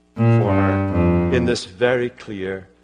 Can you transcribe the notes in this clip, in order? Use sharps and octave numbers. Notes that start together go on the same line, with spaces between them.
A#2
G2
F2